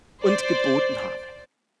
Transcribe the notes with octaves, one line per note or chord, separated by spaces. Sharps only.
C5 D5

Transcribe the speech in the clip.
und geboten habe.